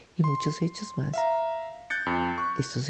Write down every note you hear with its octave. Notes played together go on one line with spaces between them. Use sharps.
C6
E5 F5 A#5
F#6 G6 A6 C#7
F2
C#6 F#6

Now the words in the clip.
y muchos hechos más. Estos